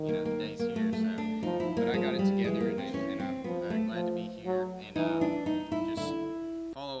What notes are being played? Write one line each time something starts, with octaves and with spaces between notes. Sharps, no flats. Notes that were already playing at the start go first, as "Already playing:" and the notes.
Already playing: D#3
A#3
A#3
A#3
A3
A3
D4
F3 D#4
E4
A#3
F3 G#3
G3
E3 G#3
A#3
C4
E3 C#4
C4
F3 B3
A3
F3
F#3
E3 D#4
D4
D#4
E4
D3 E4